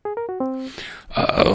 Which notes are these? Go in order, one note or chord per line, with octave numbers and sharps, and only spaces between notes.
G#4
A#4
F#4
C4